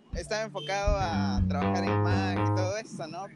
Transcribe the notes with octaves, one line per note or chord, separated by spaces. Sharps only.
D3
C#3
G#2
G2
F#2
G2
G#2
G2
G#2